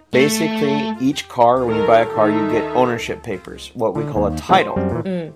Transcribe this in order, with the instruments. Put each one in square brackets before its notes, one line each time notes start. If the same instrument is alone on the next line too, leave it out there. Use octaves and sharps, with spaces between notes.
[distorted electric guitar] A3
[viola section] D#3 A#4 [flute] A4
[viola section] D#3 D#4 E5
[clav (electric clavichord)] D3
D#2
B2 E3 G#3 C4 G4 B4
C5
F#2 G3 C4
A#2 E3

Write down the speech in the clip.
Basically, each car, when you buy a car, you get ownership papers, what we call a title. Mm.